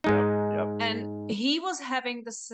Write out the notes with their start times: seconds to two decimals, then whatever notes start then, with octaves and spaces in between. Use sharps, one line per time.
0.04 G#2 G#3 D#4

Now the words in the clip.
Yep Yep. And he was having the